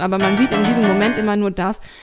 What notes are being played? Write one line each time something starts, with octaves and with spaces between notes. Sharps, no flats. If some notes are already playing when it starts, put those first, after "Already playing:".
B2 E3 F#4 A#4 A5
G4 A#4
D3 F3 A#3 E5
D#3 F3 F#3 B3
C3 D4 F#4
F#4 G#4 C5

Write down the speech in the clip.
Aber man sieht in diesem Moment immer nur das.